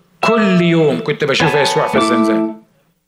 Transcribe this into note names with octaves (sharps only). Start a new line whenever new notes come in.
E5
B3 C#5 G#5 A5
A3 E4 D6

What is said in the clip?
كل يوم كنت بشوف يسوع في الزنزانة